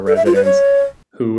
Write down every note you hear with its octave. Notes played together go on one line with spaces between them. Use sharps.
A4
E5
F4
B4
C#5